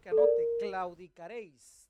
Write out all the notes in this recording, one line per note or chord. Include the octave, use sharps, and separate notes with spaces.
A4
D5
A#4